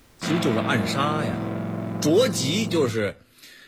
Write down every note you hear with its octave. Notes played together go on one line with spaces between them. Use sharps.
F2 A2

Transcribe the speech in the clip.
其实就是暗杀呀；着急就是